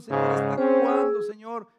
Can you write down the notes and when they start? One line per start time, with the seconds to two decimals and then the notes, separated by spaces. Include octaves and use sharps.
0.11 G#2 C#3
0.57 C4 C#4 G#4 C5
0.89 G#4 E6